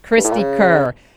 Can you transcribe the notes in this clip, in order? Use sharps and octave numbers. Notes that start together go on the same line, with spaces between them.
G2
A2
A#2
C#3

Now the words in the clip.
Cristie Kerr,